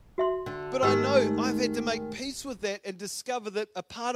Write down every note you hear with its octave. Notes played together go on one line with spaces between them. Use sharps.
F#4 E5 C6
D3
G#2 D#3 A3 G4 D#5 E6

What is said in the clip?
But I know I've had to make peace with that and discover that a part